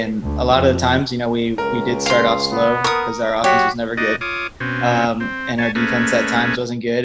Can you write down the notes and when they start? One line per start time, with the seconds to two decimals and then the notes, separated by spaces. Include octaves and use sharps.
0.23 D2
0.55 F2
1.58 C#2 A#4
2.06 F5 C6
2.52 B3
2.84 A#4 C#6 D#6
3.44 F#3 F#4 G4 C#5 B6
3.97 D#4 F#4 D5 D#5
4.21 F4 C#5 D6 D#6
4.60 B2 C4 C#4
5.20 C4
5.58 C#5 G#5 A5
5.75 A3 A#3 C#4 G#4 B4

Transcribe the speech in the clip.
And a lot of the times, you know, we we did start off slow because our offense was never good, um, and our defense at times wasn't good.